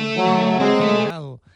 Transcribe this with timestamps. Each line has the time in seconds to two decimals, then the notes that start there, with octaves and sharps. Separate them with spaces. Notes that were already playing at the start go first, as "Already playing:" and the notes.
Already playing: A3
0.18 F#3
0.60 G#3 C4
0.81 A3